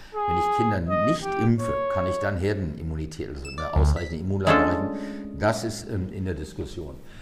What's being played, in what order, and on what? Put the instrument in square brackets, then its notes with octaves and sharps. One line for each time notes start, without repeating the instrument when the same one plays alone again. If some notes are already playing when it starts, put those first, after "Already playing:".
[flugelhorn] G#4
D#5
G4
C#5
[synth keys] E7
D5
D2
B6
[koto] G#3 A3 C#4 D4 F4 A4